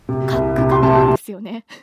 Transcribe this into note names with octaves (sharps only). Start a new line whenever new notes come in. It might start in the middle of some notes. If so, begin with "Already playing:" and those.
C3
C2
C3
C6
C3 A5